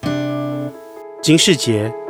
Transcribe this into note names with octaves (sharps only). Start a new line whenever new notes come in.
C3 D4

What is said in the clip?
金士杰。